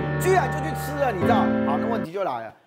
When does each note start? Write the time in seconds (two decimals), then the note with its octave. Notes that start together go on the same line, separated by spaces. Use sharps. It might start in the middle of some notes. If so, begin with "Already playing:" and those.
Already playing: D#2 D3 F#3
1.21 A2 G3 C4